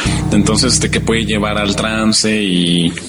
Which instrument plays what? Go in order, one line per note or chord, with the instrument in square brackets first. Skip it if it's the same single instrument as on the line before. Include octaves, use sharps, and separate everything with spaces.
[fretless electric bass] B1 G2 D#3